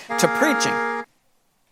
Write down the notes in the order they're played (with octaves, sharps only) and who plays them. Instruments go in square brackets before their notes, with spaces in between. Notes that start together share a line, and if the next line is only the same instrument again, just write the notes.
[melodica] A#3 G#4 A#4 F5